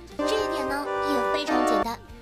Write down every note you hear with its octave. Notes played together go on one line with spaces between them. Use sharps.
D4 D#4 G4 C5 D5
G4 B4 D5
D#4 F#4 A4 D5 D#5 F5 A5